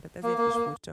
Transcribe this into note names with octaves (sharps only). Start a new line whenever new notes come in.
A#3
A#3
A#3